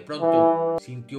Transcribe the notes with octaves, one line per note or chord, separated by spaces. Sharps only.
E3